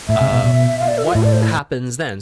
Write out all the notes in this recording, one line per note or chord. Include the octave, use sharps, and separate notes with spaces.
A2 E5
C3
B2
B2
F5
D5
A4
F4
A2 E4
D5
C5
E4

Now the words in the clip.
Uh, what happens then?